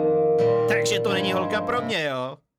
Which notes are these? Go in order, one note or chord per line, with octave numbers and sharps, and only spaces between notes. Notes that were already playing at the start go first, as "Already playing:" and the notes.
Already playing: F2 D#3 A#3
A#2 G3 C4
G2 F3 G#3 C4
C3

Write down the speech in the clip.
Takže to není holka pro mě, jo?